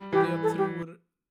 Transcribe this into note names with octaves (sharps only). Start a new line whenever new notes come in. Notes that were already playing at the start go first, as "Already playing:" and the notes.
Already playing: G3
E3 G4
A4
G4